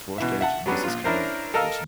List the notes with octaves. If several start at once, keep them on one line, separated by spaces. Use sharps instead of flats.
B2 E3 E5
E5 F#5 A5
F#3 G3 B3 C#4 D4
A#1 F4
C#4 D4 E4 A#4 C5
A4 A#4 D#5 F5 E6